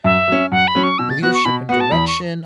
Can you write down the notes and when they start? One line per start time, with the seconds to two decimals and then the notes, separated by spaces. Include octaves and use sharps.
0.04 F#2 E5
0.28 F#3 C#4
0.51 F#2 F#5
0.68 B5
0.75 F#3 C#4
0.83 C#6
0.98 B2 E6
1.10 A6
1.22 B3 F#4 F#6
1.34 C#6
1.45 B2 B5
1.69 B3 F#4 F#5
1.81 A5
1.92 E2 B5
2.08 C#6